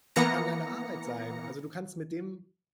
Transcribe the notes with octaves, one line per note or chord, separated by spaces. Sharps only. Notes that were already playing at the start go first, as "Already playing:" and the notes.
E3 A#3 B3 A#5 A#6 C#7